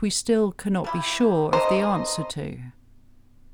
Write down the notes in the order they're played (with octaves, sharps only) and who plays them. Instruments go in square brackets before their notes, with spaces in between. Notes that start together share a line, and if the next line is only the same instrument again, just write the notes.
[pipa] G3 E4 G4
[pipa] D3 A#5 [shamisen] C5 [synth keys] D#5